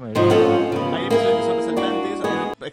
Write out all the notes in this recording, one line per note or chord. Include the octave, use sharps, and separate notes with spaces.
G#2 F3 F#3 D#4
C#4 F4 A4 F5 F#5
C#3 B3
A#3 E4 G#4
D4 F#4 D5
G#3 B3 G#4